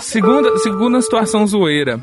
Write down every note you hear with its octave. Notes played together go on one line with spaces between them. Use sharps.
A4 D6